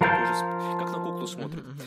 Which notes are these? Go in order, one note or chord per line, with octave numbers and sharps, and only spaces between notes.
F3 A#4 F5 A5 G6